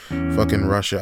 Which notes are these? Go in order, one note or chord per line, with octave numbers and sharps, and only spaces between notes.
E2 E3 C#4